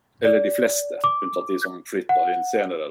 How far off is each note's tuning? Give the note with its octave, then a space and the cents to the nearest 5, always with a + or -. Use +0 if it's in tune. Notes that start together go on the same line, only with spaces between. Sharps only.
D5 -25
D6 -5
F#5 -15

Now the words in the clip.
Eller de fleste, unntatt de som flytta inn senere.